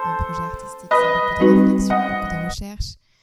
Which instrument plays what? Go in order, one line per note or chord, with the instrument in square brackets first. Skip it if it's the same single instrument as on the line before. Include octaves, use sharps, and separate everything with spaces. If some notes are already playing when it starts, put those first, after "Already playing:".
Already playing: [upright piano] A4 C5
B4 D#5
[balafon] G3 C4 D#4 F#4 B4
[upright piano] D#5 F#5